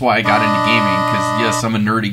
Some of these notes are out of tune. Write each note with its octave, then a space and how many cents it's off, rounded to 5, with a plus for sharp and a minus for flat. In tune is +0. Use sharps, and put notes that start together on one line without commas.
D4 +0 D#5 +0 B5 +20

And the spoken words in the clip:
why I got into gaming. Because yes, I'm a nerdy